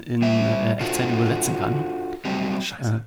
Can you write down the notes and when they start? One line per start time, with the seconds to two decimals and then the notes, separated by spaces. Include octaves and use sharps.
0.22 G3 C5 E5
0.80 D4 F4 F#4 A4 C5
2.25 F#3 G3 A3 C4 G4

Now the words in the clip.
in äh, Echtzeit übersetzen kann. Äh, Scheiße.